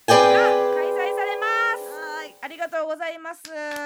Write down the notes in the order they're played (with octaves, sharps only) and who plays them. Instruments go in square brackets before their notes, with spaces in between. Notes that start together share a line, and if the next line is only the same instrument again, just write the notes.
[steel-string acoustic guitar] C4 G#4 B4 D5 G5 G#5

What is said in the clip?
が開催されます。はい。ありがとうございます。